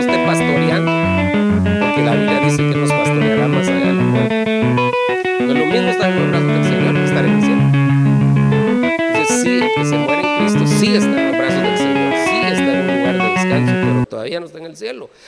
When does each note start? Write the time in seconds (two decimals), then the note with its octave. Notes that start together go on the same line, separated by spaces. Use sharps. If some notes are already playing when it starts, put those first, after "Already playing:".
Already playing: B3
0.09 E4
0.25 E3
0.40 B3
0.56 E3
0.71 E3
0.87 E4
1.03 F#2
1.18 D4
1.34 G#3
1.50 F#2
1.66 G#3
1.81 D4
1.96 D3
2.12 G#3
2.28 D4
2.43 D3
2.59 D3
2.75 D3
2.90 D4
3.05 D3
3.21 A3
3.37 D3
3.53 F#3
3.68 C#4
3.84 F#3
4.00 B2
4.15 A3
4.30 A3
4.46 A3
4.62 B2
4.77 B4
4.93 B4
5.09 F#4
5.25 F#4
5.40 B3
5.56 F#4
5.71 F#3
5.87 F#4
6.02 F#3
6.18 D3
6.33 D3
6.49 A3
6.65 F#3
6.80 D3
6.95 F#3
7.12 D3
7.27 G#3
7.43 C#4
7.59 C#3
7.74 C#4
7.89 C#3
8.05 G#3
8.21 C#3
8.36 G#3
8.52 A4
8.67 B3
8.83 E4
8.99 E4
9.15 A4
9.30 B3
9.46 B3
9.61 A4
9.77 D3
9.92 D4
10.08 D4
10.23 D4
10.40 G#3
10.55 D3
10.71 G#3
10.86 G#3
11.02 C#4
11.17 E4
11.33 E4
11.49 F#3
11.64 G#4
11.80 C#4
11.95 G#4
12.11 E4
12.26 F#4
12.43 F#3
12.58 C#4
12.74 F#3
12.88 C#4
13.05 F#3
13.20 F#4
13.36 F#3
13.52 B2
13.68 F#3
13.83 B2